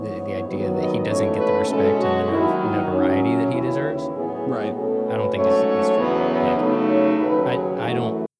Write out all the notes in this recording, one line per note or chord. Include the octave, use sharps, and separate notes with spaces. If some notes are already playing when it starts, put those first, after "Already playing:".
Already playing: G#2 E3 B3 D#4 C#5
D#2 D#3 F#3 B3
D#5
G#2 E3 A3 C#4 C#5
B4
B2 G#3 C#4 A4
F#4
D#2 D#3 F#3 E4
D#4
F#2 C#3 F#3 C#4
D#2 C#3 E3 E4
A2 F#3 B3 G#4
B2 A3 C#4 A4
B4
G#2 F#3 A3 C#4 C#5
E2 C#3 F#3 B3
B4
C#3 F#3 A3 D#4
C#5
D#2 C#3 F#3 B4
G#4
F#2 E3 A3 F#4